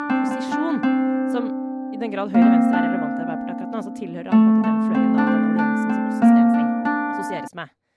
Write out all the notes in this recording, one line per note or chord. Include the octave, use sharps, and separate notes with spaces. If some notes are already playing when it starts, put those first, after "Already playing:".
Already playing: D4
C4
C4
D4
C4
A#3
C4
D4
A3
A3
C4
D4
C4
D4
C4
A#3
D4
D4